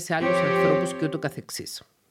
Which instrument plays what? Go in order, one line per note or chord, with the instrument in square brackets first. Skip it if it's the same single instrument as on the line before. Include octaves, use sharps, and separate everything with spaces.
[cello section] F3 C4 G4 C#5